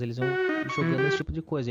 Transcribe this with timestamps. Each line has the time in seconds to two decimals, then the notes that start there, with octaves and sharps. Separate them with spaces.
0.22 F#4
0.49 D#4
0.69 C#6
0.81 E3
0.98 G4